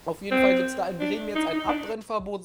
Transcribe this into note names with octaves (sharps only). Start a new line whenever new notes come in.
C4
D4
D#4
D#4
D4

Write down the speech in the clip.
Auf jeden Fall gibt es da in Bremen jetzt ein Abbrennverbot.